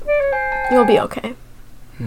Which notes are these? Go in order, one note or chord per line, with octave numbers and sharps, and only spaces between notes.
D5
C#5
C5 G#5
A5
G5
G#5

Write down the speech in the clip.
you'll be okay.